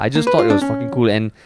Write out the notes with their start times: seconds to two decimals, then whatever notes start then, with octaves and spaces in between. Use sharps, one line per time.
0.15 A#3
0.27 B4
0.38 F4
0.50 D4
0.62 C#4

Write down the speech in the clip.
I just thought it was fucking cool. And